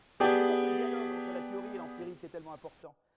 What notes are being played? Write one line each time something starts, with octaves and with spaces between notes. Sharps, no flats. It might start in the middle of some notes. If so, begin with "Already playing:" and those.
B3 G4 G#4 D5 G5 A5